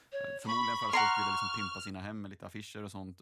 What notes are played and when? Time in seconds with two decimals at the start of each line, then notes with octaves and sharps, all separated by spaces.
0.12 C#5
0.47 B5 C#6
0.93 F#5 A#5 C6 F6